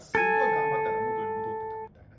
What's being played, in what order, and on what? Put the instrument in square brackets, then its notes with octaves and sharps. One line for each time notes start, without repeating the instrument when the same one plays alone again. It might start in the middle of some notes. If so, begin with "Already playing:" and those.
[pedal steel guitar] A4 G#5